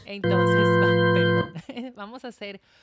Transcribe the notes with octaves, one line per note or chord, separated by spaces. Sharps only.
A2 F3 F4 B4 C6 G6